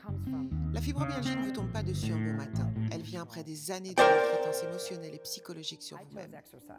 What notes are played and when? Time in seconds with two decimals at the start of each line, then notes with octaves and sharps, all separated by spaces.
0.08 F#1
0.27 C4
0.51 D#2
0.98 C#3
1.25 C4
1.58 A#1
1.74 G1
2.03 A2
2.53 A1
2.76 A2
3.98 A#4 C5 D5 G5